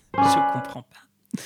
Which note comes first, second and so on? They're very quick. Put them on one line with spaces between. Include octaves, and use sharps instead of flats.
C5 C#4 D5 B4